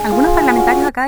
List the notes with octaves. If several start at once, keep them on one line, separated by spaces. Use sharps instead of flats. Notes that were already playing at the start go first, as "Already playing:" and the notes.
Already playing: G#3 D4
F4 G#4
F4 G#4
F4 G#4
G#3 C#4 F4 F#4